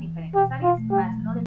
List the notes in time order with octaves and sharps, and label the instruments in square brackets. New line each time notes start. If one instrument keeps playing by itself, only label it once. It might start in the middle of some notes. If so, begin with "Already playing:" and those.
Already playing: [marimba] E3
[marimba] B2 [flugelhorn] G4
[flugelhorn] F4
[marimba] A3
[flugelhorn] G4
[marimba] F3